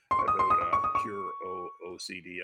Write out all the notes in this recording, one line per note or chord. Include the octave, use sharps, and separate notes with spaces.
C6
C#6
D#6
C6
D#6
D#6
C#6
D#6
C#6